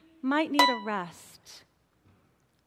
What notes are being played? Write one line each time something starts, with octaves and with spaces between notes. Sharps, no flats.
B5